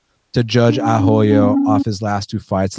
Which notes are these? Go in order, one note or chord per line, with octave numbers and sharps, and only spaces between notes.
D4
C#4
C#4
B3
C#4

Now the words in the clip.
to judge Ahoyo off his last two fights.